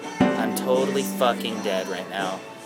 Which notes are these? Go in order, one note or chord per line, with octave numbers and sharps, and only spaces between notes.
G3 B3 C4 D4 F#4 A4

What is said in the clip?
I'm totally fucking dead right now.